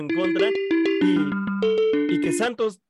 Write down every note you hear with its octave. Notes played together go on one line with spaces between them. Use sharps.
E4
E4
G4
G4
E4
G4
D4
G3
G3
G3
A4
A4
D4
D4
F4